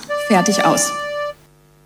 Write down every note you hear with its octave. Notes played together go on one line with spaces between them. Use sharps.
D5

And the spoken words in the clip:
Fertig aus.